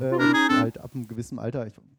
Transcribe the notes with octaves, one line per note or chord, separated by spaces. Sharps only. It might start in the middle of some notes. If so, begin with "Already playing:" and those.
F4
D4 E4 A#4
C#4 D#4 G#4
C4 D4 A4